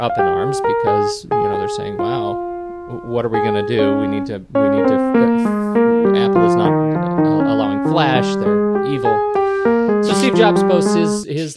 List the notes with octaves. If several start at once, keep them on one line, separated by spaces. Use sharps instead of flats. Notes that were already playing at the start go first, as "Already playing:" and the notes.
F5
G4 G5
A#4 A#5
G#4 G#5
G#4 G#5
G#4 G#5
F4 F5
G#4 G#5
C#4 C#5
C#4 C#5
A#4
C4 C5
A#3 A#4
G#3 G#4
A#3 A#4
G3 G4
F3 F4
D#3 D#4
F3 F4
D#3 D#4
C#4
C#4
D#3 D#4
G3 G4
G#3 G#4
G4 G5
G#4 G#5
G4 G5
A#3 A#4
G#3 G#4
G3 G4
F3 F4
G3 G4
G#3 G#4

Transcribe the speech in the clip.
up in arms because you know they're saying, "Wow, what are we going to do? We need to we need to." Uh, f- Apple is not uh, allowing Flash; they're evil. So Steve Jobs posts his his